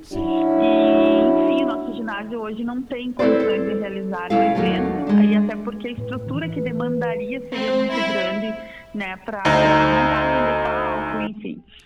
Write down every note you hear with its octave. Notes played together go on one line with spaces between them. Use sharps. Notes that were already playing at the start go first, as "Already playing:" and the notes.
F#3 C#4 D4 E4 F#4
C4 E4 A4 B4 C5 D5
A4
B2 C#4 E4 F4 A4 F5
D#2 G#2 D#3 F#3 A3 A4
G#3 D4
A2 B4
D#3 E3
C4
E4
D2 D#4 C5 A#5